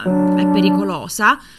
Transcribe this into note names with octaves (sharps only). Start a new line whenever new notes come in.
F#3 D4